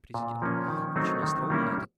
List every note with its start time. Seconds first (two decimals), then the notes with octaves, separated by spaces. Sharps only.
0.14 A#2
0.42 F3 A#3 C#4
0.68 D#3
0.96 F#3 A3 C4 D#4
1.23 D#3
1.50 G3 A#3 C#4 E4